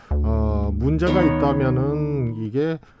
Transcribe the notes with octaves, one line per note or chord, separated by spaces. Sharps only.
D2
D#3 B3 C#5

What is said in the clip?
어 문제가 있다면은 이게